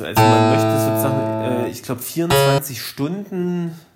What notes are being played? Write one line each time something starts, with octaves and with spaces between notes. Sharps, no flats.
A2
C#3